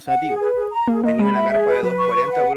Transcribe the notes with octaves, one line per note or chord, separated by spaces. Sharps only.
F#5
G#4
B4
G#4
A#5
A#3 G#4
A#3 D#5
G#3 B5
E5
G#4
B4
F#3 B4
C#6
B4
F#5